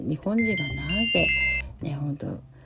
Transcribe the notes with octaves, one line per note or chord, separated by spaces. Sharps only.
C7
G7
F7
F7
E7
C7
C7